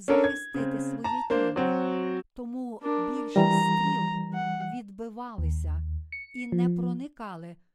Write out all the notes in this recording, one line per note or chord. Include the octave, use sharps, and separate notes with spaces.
C#4 D4 A4 A#4 C#5
G#6
C#3 C4
A5 A#5
A#3 D4 C5
F#3 C4 F#4
D4 A#4
E3 G3 A#5
F#5
D#2
C#7
F3